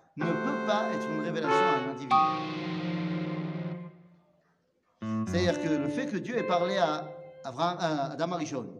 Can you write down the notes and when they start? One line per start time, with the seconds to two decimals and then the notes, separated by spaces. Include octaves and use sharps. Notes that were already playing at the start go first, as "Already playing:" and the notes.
0.21 A3 F#4 G4 C5
1.44 C#4 F4 F#4 A4
2.11 D#3 F3 F#3 G5 C#6 D#6
5.02 A2
5.27 F#2
5.49 D4
6.38 C5